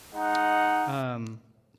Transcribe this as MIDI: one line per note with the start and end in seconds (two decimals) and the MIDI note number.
0.14 0.88 56
0.14 0.88 63
0.14 0.88 78